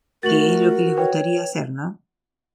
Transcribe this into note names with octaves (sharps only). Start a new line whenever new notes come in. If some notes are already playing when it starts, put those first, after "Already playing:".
A3 F#4 A#4 A6 F#7
B4 C#5 G5